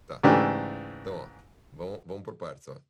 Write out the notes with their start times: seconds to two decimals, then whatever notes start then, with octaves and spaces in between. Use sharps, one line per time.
0.23 G#2 C#3 E3 A3 D4 G4